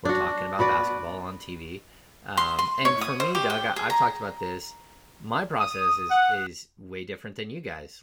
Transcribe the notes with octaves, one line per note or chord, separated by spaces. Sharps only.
D4 F#4
B3 F#4 B4 D5
C6
C6
C#5
D#6
C5
G4
G5
G#4
A#5
D#6
F#5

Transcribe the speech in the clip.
We're talking about basketball on TV. Um, and mm-hmm. for me, Doug, I, I've talked about this. My process is is way different than you guys.